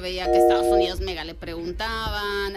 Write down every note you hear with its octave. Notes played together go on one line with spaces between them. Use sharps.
F4 A#4 D#5 F#5